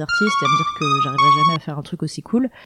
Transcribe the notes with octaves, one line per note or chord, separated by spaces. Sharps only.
F6
C#6
D6
D#6
C#6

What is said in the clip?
artistes et à me dire que j'arriverais jamais à faire un truc aussi cool.